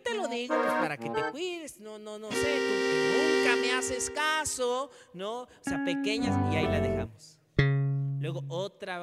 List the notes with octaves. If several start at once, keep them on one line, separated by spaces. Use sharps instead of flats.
A#3
B3 D#4 A#4 C5 C#5
A#2
D#3 A4 G6
C4 G4 A#4
C#4
G1 G3 B3
F#1 G4 A4 E5
C#3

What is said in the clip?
te lo digo, pues para que te cuides, no, no, no sé, tú que nunca me haces caso, ¿no? O sea, pequeñas, y ahí la dejamos. Luego otra